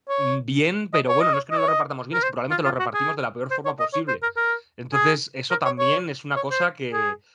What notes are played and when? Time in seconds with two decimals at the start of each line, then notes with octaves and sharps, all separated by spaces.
0.09 C#5
0.93 D#5
1.08 C#5
1.21 D#5
1.34 C#5
1.51 D#5
1.59 C#5
1.68 D#5
2.13 A#4
2.23 C5
2.50 F4
2.64 F4
2.79 F#4
2.94 G#4
3.51 C5
3.65 C#5
3.80 D#5
3.93 C#5
4.08 C5
4.22 A#4
4.36 A#4
4.93 G#4
5.50 A#4
5.65 C#5
5.79 C#5
6.36 C#5
6.51 C5
6.93 G#4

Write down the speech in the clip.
bien, pero bueno, no es que no lo repartamos bien, es que probablemente lo repartimos de la peor forma posible. Entonces, eso también es una cosa que